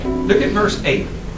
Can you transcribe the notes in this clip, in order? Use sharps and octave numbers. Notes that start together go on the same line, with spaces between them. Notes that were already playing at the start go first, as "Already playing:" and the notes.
C4 D4 F#4 E5 B5
C3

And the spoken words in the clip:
Look at verse 8.